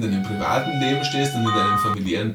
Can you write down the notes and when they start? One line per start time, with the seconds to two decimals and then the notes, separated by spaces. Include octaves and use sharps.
0.15 F#5
1.46 C6 D#6 A#6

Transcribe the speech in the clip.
deinem privaten Leben stehst und in deinem familiären,